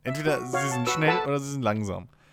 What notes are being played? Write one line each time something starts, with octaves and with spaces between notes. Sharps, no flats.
E5
F#4
F#4 C#5 F5
A5
F#4 B4 E6
A4 B4 F#5 A5 B5 E6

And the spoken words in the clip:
Entweder sie sind schnell oder sie sind langsam.